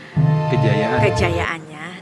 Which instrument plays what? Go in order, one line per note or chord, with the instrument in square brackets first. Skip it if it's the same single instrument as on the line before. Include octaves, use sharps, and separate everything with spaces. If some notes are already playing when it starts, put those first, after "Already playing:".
[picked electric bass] C3 D#3 [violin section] F4 A4 D#5 A5
[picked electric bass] A#2 C#3
A2 C3
F2 A2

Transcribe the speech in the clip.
kejayaan kejayaannya,